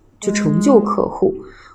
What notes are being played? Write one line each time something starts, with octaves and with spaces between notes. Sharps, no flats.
G#3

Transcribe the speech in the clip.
就成就客户。